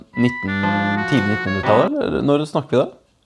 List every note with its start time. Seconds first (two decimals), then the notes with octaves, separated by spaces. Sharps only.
0.15 B5
0.47 D4
0.63 F3
0.96 F#4
1.47 C#5
1.63 C3 G3 G#3 F#4